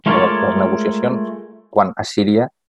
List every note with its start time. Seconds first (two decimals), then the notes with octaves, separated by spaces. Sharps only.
0.06 G#3 A3 F4 A#4 C#5 D5